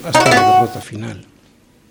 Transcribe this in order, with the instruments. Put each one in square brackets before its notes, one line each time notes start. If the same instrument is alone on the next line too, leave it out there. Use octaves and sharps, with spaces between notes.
[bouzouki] D#4
F#4
E4
B3
F#4